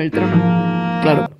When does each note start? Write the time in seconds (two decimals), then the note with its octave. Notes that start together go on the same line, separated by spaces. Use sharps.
0.12 G#2 A#3
0.32 F3